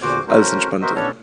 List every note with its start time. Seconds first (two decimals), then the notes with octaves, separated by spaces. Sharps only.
0.02 E2 A#2 D3 F#4 C5 D6
0.27 A3 C#4 F#4 A#4 C5
0.82 B3 F#4 A#4 C5 D#5 E5
0.95 B3 C#4 D4 E4 A4 C#5